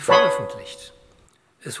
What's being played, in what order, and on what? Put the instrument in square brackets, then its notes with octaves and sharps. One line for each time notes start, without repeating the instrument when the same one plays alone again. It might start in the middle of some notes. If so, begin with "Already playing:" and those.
[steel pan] B4 C#5 A5 B5 C6 D#6